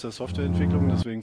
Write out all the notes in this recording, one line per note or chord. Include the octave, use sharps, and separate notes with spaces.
F2 G#2